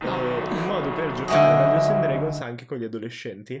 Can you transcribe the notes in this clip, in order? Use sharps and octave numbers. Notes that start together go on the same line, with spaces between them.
D#3 F#3
D3 G#3 F#4 E5 G#5 D#6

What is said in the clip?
No. Eh, un modo per giocare a Dungeons and Dragons anche con gli adolescenti.